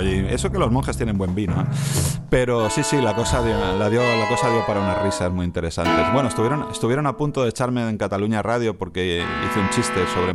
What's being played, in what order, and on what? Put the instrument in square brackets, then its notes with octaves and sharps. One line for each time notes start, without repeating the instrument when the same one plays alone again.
[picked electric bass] E1 C2
A#2 C#3 E3 G#3
[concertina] D4 E4 F#6 [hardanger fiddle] A4
[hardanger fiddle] A#4
[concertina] G#3 G#5 B5 [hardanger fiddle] E5 C6
[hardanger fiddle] B4 D5
[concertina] C#4 B4 [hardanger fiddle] D#4
[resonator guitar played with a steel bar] A3 B3 E4 G#4 A4 D#5
[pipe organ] B2 E3 A3 B3 A4